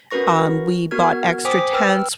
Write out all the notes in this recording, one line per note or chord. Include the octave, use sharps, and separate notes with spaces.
C#4 F#4 A#4 B4 C#6 A#6
B3 F#4 A#4 F6 G#6
C5 G5 G#5 D6 D#6 B6
B4 G5 E6 F6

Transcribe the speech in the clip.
Um, we bought extra tents.